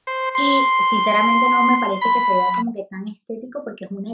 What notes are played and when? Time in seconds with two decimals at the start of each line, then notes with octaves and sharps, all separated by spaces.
0.07 C5
0.35 C6
2.02 B5